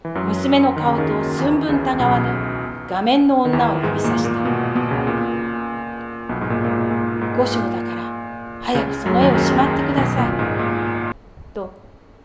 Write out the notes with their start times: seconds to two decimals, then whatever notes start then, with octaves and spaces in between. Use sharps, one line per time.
0.05 E3
0.15 F#2 F#3
0.76 D#3
0.88 C#3
0.98 D#2 D#3
1.38 E2 E3
1.69 C#2 C#3
1.99 B1 B2
3.45 D#3
3.53 E2 E3
3.83 G#2 G#3
4.04 A#2 A#3
4.24 A#2 A#3
4.45 B2 B3
4.75 B2 B3
4.91 C#2 C#3
5.07 A#2
6.29 B1 B2
6.41 G#2
6.50 A#2
6.65 A#2
6.70 G#2
6.91 A#2
7.21 G#2
7.52 A#2
8.75 C#2 C#3
9.06 F#2 F#3
9.21 D#2 D#3
9.36 C#2 C#3
9.97 B1 B2
10.18 A#2
10.30 A#2
10.39 G#2
10.59 A#2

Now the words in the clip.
娘の顔と寸分たがわぬ画面の女を指さした五章だから早くその絵をしまってください。と